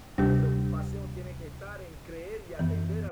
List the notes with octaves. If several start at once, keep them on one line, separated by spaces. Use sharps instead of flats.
D2 C3 G3 D4 G4
F#2 E3 B3